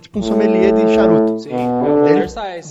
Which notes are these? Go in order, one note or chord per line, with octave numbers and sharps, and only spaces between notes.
A2
B2
D3